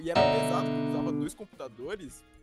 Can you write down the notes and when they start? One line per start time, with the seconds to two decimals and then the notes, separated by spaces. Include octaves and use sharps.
0.16 B2 D3 D#4 C#5 D5 E5 F#5